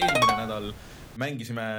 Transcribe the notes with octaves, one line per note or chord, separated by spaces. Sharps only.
G5
F5
D#5
C#6
F#5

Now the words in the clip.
eelmine nädal mängisime